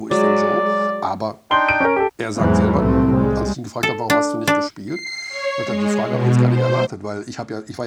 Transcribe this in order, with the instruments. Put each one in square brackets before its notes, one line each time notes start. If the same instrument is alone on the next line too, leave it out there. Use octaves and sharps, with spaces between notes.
[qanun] F#3 [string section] G#3 [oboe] D5
[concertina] D4 D#4 G5 [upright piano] C6 G7
[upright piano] D7
C#4 A#4
G4 A4
[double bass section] E2 G#2 E3 F#3 G#3 C4
C2 A2 A3 C4
G3 G#3
[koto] A4
D4
D4
[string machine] C7
C#5
G#3
B2
C5